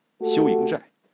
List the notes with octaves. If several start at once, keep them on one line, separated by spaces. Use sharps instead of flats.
A3 F#4 G4 A4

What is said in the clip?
修营寨，